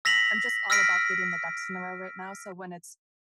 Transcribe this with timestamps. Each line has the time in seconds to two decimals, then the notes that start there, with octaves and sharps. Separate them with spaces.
0.05 E6 A#6 B6 F7 F#7
0.70 E6 F6 A#6 B6 D7